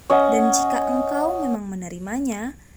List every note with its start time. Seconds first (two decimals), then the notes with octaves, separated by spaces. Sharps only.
0.10 C#4 D#5 F#5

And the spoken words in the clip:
Dan jika engkau memang menerimanya,